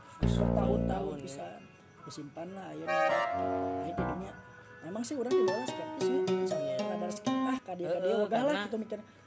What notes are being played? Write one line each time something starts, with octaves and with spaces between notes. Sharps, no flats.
A#1
C#5 D#5 G5
F4 D5 E5 F5 A#5
F#2
B1
F#4
A5
D#4
F#3
F#3
D#5
G#3
C4